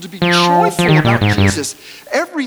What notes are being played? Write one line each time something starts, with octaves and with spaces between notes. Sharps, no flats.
F3
F3
D#3
A#2
G#2
G2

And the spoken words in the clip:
to be joyful about Jesus. Every